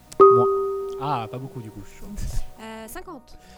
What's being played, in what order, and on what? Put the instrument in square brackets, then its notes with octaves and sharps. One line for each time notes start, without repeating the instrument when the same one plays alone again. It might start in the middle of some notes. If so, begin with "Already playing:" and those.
[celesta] G4 D#6